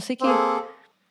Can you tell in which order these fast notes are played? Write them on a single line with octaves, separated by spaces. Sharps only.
C4 A#3 G#4 A4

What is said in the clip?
sei o quê.